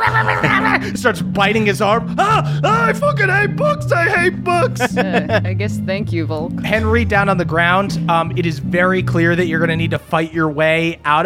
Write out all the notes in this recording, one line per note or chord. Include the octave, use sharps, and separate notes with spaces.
B2
G3 C4
G2
D3 F#3 B3
C3
F3 A#3
D3
F3 A3
C#3
E3 A3 D4
B2
G3 B3
B2
F#3 B3 D4
G#2
D#3 G#3
A2
F3 A#3 C#4
F2
C3 E3
C3
E3 A3 D4
B2
F#3 B3 D4
B2
G3 C4
A2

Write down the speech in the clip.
starts biting his arm. Ah, ah, I fucking hate books. I hate books. Uh, I guess thank you, Volk. Henry down on the ground. Um, it is very clear that you're going to need to fight your way out